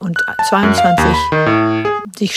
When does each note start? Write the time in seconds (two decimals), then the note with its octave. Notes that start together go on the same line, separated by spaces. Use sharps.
0.16 F#6
0.39 A5
0.63 F#2
0.78 F5
0.98 D#2
1.14 B5
1.32 D#3
1.46 A2
1.85 G#4